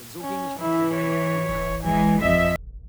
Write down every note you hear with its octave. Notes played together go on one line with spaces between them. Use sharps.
C#4
E3 E4
C#5
E3 G#3 G#5
F2 D#5 E5